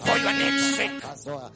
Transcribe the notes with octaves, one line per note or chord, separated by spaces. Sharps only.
C#4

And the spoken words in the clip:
For your name's sake,